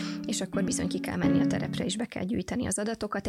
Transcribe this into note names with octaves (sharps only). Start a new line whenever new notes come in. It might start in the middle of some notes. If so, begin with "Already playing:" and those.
Already playing: F3 G#3 D4
F3 A#3 C#4
D3 F#3 A3 C#4